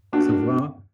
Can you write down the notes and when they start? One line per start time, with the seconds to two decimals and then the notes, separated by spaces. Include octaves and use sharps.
0.13 A#3 D4 F#4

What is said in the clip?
חברה